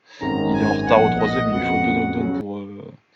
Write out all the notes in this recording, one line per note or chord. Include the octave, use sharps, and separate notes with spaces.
G#1 F#2 D#3 G#3 C#4 A#5
G#5
B1 A#2 F3 F#5
D#5
F2 C#3 F3 B3 F#4 F#5
C#3 F#3 C#4